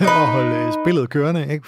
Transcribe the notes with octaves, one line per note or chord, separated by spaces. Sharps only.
D#4 B4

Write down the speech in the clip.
at holde spillet kørende, ikke?